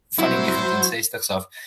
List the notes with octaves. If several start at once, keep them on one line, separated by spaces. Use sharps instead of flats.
C2 F#3 E4 C5